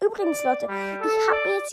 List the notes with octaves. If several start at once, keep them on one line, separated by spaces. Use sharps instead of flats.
D5
G3
A4
D5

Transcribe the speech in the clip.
Übrigens, Leute, ich habe mir jetzt